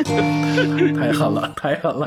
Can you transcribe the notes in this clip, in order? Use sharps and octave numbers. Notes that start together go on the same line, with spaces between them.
A2 D#3 D4 A#4 F5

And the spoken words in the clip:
太狠了，太狠了。